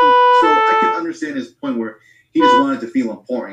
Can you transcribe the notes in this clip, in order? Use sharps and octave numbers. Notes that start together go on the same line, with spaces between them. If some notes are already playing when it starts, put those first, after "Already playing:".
Already playing: B4
A4
B4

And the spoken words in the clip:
so I can understand his point where he just wanted to feel important.